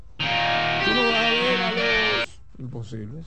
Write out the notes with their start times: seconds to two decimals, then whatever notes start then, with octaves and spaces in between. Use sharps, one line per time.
0.20 A#2 D#3
0.80 G4
1.10 D#3
1.41 F#3
1.77 A#4 D5